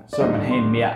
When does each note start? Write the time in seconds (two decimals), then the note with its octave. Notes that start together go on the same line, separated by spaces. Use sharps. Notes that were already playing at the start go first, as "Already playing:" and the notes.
0.13 D5
0.20 D#2 D3 G3 D#5
0.51 C6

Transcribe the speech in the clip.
så vil man have en mere